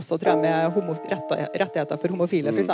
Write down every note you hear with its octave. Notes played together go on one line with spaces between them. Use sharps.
D#4 A4 F5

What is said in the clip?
også, tror jeg, med homo, rettigheter for homofile, f.eks.